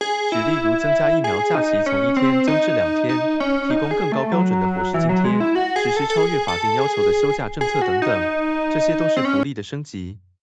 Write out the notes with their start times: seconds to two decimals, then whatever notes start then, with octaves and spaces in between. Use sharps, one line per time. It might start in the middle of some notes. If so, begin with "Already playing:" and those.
0.01 G#4
0.32 E4
1.24 G#4
1.55 D#4
1.86 C#4
2.16 C4
2.48 D#4
3.09 D#4
3.40 C#4
3.71 D#4
3.91 G#4
4.12 A3
4.32 F#3
4.94 E3
5.09 F#3
5.25 G#3
5.40 E4
5.55 F#4
5.76 G#4
5.96 A4
6.10 A4
6.17 G#4
6.48 A4
6.79 G#4
7.61 G#4
7.82 F#4
8.02 D#4
9.17 C4
9.25 C#4